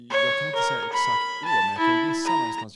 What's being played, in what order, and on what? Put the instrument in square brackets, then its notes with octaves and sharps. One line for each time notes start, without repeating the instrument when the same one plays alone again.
[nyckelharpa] C#5
A#4
B5
A5
E4
A#5